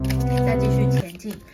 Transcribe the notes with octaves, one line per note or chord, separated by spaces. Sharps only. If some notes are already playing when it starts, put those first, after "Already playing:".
Already playing: C2 C3
B3
C2 C3